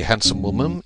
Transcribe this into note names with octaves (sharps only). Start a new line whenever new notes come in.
E2 B2 F#3 C#4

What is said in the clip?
handsome woman